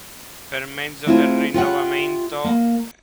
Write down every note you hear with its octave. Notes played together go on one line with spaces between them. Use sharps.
A3 C4 E4 F4 G4 G#4
F4 G4 B4 D#5 E5 F#5
A#3